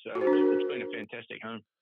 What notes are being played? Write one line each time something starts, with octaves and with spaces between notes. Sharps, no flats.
F#4
C5
D4
A#4